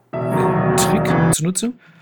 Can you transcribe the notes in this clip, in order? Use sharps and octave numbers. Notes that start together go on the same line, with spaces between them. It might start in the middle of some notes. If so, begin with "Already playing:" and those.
E1 E5
D#2 D#3 F#3
E1
D#2 D#3 F#3
E1
D#2 C#3 E3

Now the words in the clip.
einen Trick zunutze.